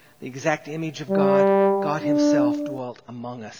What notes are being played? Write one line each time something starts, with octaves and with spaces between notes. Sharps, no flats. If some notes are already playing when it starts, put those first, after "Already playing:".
G3
D4